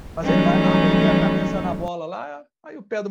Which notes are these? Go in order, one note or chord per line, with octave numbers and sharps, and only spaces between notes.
E3 F#3 G3 A3 C#4 D#4